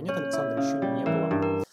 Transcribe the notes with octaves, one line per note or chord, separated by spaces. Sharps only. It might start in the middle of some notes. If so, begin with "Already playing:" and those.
Already playing: A#2
C#4 C#5
E4
C#3
G3
E3 A#4
G2
A#4